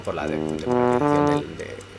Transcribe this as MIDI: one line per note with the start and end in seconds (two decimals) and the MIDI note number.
0.21 0.58 39
0.66 0.99 47
1.00 1.38 50